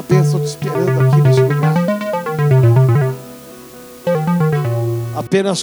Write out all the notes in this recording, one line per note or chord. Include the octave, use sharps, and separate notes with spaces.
D3
D3
C3
C3
C3
D3
C3
C3
D3
D#3
F3
G#3
G#3
F3
D#3
D3
C3
A#2
C3
A#2
D3
C3
F3
D#3
F3
D#3
D3
A#2